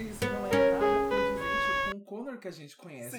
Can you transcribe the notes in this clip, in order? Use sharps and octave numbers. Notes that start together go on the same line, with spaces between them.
B3
C#4 A#4
G#4
B4
C#5